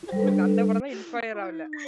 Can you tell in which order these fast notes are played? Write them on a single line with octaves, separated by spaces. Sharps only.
C5 G3 A4 B4 D4